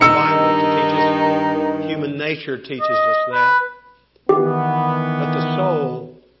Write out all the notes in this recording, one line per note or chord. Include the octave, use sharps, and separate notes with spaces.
G2 D#3 D#4 E6 C#7
D#5
B4
D#3 E3 B3 G4